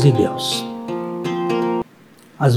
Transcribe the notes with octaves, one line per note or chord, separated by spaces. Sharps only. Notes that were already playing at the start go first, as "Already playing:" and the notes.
Already playing: C3 D#3 G#3 D#4 F4
C4
A#3
F3
F3 C4 C5
A#3 A#4
A#3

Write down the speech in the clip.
de Deus. Às